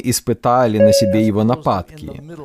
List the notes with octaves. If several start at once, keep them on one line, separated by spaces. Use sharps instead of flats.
C#5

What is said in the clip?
испытали на себе его нападки,